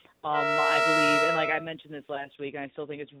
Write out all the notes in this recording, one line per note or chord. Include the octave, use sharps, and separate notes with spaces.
A#4 E5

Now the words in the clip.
Um I believe and like I mentioned this last week and I still think it's